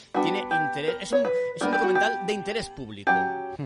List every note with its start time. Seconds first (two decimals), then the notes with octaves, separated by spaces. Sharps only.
0.14 G3 B3 D4 F#4
0.51 G4
0.88 A#4
1.12 C#5
1.25 B4
1.61 G3 B3 D4 A#4
1.73 G4
1.84 F#4
1.95 G4
3.07 F#3 C#4 G4